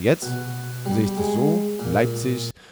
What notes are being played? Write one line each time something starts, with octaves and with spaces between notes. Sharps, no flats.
B2
G3
G#3
A#2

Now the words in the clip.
jetzt, sehe ich das so. Leipzig